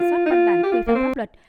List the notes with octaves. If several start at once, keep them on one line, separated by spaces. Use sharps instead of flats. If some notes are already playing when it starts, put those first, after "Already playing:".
Already playing: F4
D#4
F4
G4
F4
A#3
C4